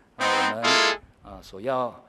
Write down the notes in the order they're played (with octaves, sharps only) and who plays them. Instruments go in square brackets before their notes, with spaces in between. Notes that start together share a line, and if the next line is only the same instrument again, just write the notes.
[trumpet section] B3 C4 D#4
G#3 A#3 E4 F4 G#4 A4